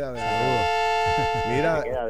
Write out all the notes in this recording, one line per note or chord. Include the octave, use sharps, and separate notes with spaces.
A4 F5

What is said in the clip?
Saludos. Mira,